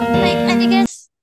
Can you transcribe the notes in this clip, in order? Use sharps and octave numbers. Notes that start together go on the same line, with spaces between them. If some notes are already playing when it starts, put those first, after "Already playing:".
Already playing: A#3
G3